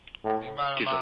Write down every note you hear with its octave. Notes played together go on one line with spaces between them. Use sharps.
A2